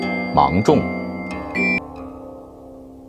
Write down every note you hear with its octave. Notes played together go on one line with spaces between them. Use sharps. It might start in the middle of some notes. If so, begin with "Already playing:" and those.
Already playing: F#3 B3 E4 G4 C7
F#3 B3 E4 G4
F#3 B3 E4 G4 B6 D7